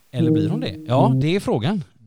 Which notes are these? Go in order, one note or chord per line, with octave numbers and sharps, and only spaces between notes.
E3
D#3
C3